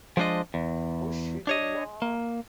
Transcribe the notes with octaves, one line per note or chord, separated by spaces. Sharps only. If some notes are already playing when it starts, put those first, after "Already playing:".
F3 G#3 B3 D4 C5 D#5
E2
D4 C#5 D#5
A#3